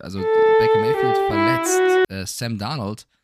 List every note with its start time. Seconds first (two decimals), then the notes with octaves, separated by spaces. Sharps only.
0.22 A4
0.96 G4
1.33 E4
1.69 F#4